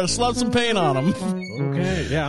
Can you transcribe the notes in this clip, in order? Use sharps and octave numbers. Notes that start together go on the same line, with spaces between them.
A1
B3
A#3
F#4
C5
F#3
C#7
C#3
D#2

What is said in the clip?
and slap some paint on them. Okay, yeah,